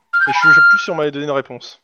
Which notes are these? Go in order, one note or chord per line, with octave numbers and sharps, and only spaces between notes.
F6
G6
G#5
B5
F6